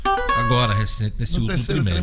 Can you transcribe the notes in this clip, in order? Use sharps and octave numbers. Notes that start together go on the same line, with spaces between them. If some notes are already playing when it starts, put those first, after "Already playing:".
G4
B4
C#5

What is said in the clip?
agora recente, nesse no último trimestre.